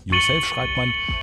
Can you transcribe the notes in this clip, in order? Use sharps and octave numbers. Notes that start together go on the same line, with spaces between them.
C#6 A6 C#7 D#7 F#7 G7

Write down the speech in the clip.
Yourself schreibt man